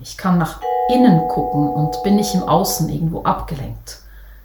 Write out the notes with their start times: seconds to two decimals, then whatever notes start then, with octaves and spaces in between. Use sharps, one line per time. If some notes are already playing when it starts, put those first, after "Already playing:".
0.61 A#4 B4 F#5 G#5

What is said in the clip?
Ich kann nach innen gucken und bin nicht im Außen irgendwo abgelenkt.